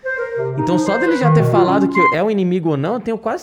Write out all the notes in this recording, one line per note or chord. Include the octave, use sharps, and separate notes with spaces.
C5
A#4
C3
D#4
F3
C5
B4
D#3
B2
F4
C#4
C6